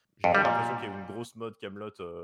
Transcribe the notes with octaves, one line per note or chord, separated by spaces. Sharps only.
F2
G3
A#2